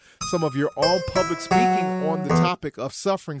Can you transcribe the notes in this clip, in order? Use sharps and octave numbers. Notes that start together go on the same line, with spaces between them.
D#6
C5
E4
F#3
E2